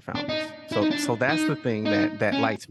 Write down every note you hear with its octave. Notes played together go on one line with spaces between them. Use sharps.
D4
D#4
E4
D#4
D4
D#4
D#4
C#4